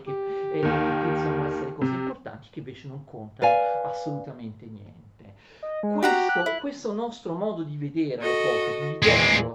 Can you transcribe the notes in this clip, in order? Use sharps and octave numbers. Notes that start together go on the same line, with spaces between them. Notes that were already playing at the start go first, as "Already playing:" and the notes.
G4
D#2 D#3
C3
B4 D5 F5 G#5
D#5
G#3
F#4 G4 F#5 A#5
F#6
E4
F#4 A4 D#5
E2 A#2 E3 G#3 C4